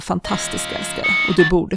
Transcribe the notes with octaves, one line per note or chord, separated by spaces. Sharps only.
F4 D#5
A3 D#4 C#7
E2 F#3 A6